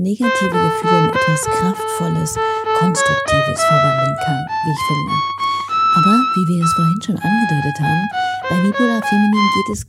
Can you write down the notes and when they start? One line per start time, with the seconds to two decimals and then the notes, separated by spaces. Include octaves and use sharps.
0.24 C5
0.54 A4
0.84 A4
1.15 C5
1.45 A4
1.76 A4
2.36 A4
2.66 A4
2.97 C#5
3.28 D#5
3.58 E5
4.18 F#5
4.49 A5
4.78 C6
5.09 C#6
5.39 C#6
5.70 E6
6.62 E6
7.22 G#5
7.83 G#5
8.13 F#5
8.44 C5
8.74 C#5
9.04 G#5
9.35 C6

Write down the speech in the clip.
negative Gefühle in etwas Kraftvolles, Konstruktives verwandeln kann, wie ich finde. Aber, wie wir es vorhin schon angedeutet haben, bei Bipolar Feminin geht es